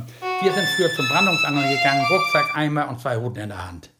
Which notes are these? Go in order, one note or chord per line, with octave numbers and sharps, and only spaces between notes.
F#4
A6
E6
F5
D6